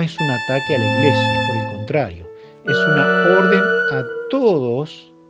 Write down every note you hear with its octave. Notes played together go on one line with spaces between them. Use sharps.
A5
A2 C4
F#3 A#4 D5 E5 F#6